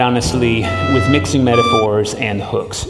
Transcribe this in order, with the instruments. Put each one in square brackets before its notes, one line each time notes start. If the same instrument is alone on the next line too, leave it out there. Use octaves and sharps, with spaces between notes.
[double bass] E2
[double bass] F#2 [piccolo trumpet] E5
[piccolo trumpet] D6